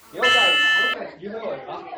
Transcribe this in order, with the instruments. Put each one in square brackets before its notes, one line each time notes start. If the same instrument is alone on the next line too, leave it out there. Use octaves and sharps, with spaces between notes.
[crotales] E6 A6 C7 E7 F#7 G7